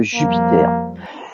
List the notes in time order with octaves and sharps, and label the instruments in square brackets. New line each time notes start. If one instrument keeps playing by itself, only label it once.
[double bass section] F2 F3 G3 [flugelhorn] A#3